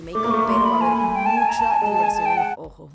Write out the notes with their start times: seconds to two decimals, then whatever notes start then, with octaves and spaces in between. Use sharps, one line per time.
0.14 A3 D6
0.24 A#3
0.31 A3 C#6
0.48 C6
0.65 B5
0.81 G#5
0.97 G#5
1.15 G5
1.26 A5
1.37 G#5
1.49 A#5
1.59 A5
1.71 G#5
1.81 G#3 A5
1.92 A5
2.03 G#5
2.14 A5
2.25 G5
2.37 F#5